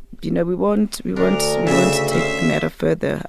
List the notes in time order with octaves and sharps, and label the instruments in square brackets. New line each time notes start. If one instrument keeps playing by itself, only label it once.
[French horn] D2 [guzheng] D4 [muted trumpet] A#4
[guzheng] C#3 [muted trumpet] E5
[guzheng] C5 F5 [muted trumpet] E5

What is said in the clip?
you know, we won't, we won't, we won't take the matter further.